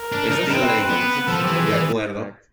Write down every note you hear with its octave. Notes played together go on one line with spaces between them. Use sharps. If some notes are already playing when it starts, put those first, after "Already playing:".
Already playing: A#4
D4
D#4
C4 B4
B3
F3 A4
E3 G4
G#4
E3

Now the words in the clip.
Steel Legends. 450 De acuerdo.